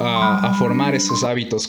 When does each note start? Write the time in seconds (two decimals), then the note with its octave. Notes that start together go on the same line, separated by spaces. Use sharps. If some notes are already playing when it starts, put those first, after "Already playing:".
Already playing: F#3
0.16 C6
0.22 G3 B5
0.68 D4
1.09 C6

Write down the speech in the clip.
a, a, formar esos hábitos